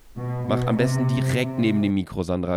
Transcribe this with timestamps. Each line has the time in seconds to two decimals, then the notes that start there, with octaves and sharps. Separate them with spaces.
0.17 B2
0.48 B2
0.78 C3
1.39 C3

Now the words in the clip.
Mach am besten direkt neben dem Mikro, Sandra.